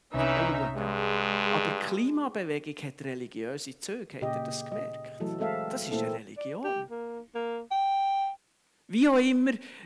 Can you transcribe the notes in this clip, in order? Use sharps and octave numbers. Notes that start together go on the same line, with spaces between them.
C2 C3 E3 C#4 D#4 E5
G2 G#3
A#2 C#3 G4 D#5
D#5
E3 F#3 A3 A4
G#3 A3 C4 A4 E5 F5
A#2 A3 A#3 C4 E4 A4
D5
G4
A#3
A#3
G5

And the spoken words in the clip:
schauen. Aber die Klimabewegung hat religiöse Züge, habt ihr das gemerkt? Das ist eine Religion. Wie auch immer